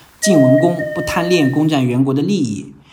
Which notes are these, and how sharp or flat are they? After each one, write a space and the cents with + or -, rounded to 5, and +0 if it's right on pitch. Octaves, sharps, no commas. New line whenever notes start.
D#5 +20
D#5 -35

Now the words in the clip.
晋文公不贪恋攻占袁国的利益，